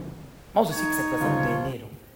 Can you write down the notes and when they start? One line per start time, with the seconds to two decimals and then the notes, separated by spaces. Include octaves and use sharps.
0.72 D#4 C#5
1.20 G1 C#2 F3 G3 F4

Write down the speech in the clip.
Vamos a decir que se atrasaron de enero